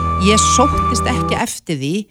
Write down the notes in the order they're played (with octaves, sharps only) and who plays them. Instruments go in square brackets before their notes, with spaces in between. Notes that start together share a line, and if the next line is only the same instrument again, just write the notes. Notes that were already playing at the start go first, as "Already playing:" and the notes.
Already playing: [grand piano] E1 E2 [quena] D6
[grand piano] D3
G3
E3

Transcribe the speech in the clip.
ég sóttist ekki eftir því